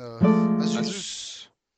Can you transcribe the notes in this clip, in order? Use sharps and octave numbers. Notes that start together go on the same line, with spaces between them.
F3 G#3 A3 A4 D5